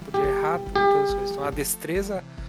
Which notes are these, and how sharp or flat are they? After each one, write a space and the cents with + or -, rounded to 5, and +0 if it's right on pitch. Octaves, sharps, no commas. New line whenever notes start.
G4 +15
G4 +30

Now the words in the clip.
podia errar todas as coisas. Então a destreza